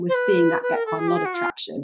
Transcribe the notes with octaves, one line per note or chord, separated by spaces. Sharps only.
C5
B4
B4
A#4
A4
G#4
G4
G#4
F#4
F4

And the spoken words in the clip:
We're seeing that get quite a lot of traction.